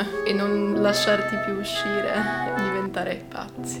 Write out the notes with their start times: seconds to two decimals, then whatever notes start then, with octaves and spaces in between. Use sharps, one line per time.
0.12 G#4 C#5
0.33 F#4
0.53 E4
0.73 D#5
0.86 G#4
0.93 A4
1.35 E5
1.75 G#4
2.15 F#4 G#5
2.26 G#5
2.36 F#5
2.46 B4
2.56 A4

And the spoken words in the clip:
e non lasciarti più uscire e diventare pazzi.